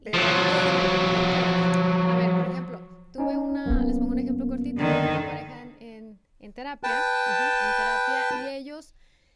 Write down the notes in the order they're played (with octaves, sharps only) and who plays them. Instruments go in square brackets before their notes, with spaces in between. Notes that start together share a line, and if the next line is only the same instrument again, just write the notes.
[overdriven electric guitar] F3 F#3
[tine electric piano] C#4 D#4
F#2 A#3 B3
[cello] D3 D#3
[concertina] B4 G5 A5